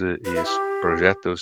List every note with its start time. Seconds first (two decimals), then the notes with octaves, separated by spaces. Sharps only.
0.25 B4
0.35 E4
0.45 G4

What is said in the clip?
e, os projetos